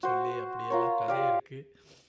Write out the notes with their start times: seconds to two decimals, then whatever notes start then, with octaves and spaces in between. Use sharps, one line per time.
0.03 F#4 C5
0.70 F4 A#4 C#5
1.08 G4 D5 F5